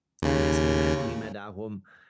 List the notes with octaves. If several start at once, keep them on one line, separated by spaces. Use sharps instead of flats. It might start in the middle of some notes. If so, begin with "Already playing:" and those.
D#2 C#3